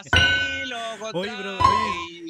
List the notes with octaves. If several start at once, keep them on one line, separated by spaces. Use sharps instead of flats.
F#6 F7
B5 C6